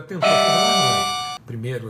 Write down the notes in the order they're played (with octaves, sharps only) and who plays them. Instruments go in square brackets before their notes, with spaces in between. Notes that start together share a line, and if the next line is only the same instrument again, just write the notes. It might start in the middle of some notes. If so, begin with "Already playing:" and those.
[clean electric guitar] G3 D#5 E5 [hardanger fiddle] F#5 D6